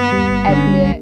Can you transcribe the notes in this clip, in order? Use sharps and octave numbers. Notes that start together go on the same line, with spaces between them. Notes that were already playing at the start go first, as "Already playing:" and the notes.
Already playing: G2 B3
G3
G1
D3 C#4
G3